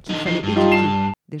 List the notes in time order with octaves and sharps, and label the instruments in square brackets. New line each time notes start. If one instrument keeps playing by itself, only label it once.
[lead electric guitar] D3 D#4
[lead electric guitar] E3 D#4 [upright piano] C7
[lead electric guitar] G2
[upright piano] D#4 F4 G4
A5 C7 E7